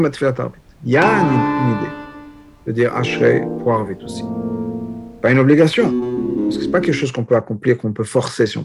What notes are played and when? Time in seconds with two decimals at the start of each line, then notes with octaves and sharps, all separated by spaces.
1.02 C#2 G#2 D3 D4 A5
2.91 E3 A#3 D4 F4 G4 A4
4.02 F2 A2 A3 A#3
5.80 B2
6.01 B2
6.16 C#2
6.36 G#2
6.53 C#2
6.67 C#2